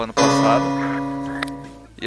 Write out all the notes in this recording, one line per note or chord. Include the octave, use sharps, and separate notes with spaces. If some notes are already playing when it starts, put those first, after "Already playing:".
C#3 D4 B4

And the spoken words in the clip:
ano passado. E